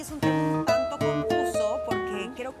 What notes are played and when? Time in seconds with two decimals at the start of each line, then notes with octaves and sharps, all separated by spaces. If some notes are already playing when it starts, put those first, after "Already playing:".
0.23 D#3
0.68 E5
1.01 D3
1.30 F4
1.54 D#5
1.91 F#4